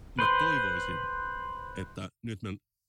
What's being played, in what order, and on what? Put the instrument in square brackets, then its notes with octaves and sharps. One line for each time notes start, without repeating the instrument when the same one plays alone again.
[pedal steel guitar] B4 C5